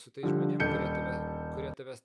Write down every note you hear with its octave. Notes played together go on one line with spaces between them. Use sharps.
D3 F3 G3
D#1 A4 G6 C#7